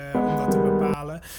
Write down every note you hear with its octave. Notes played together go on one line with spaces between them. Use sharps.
G#3 B3
D#3 G3